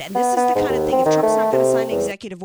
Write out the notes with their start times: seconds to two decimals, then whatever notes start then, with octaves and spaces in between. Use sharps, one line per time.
0.15 B3
0.37 B3
0.55 G#2
0.69 D#2
0.92 C4
1.06 D#3
1.23 A3
1.53 C3
1.91 E2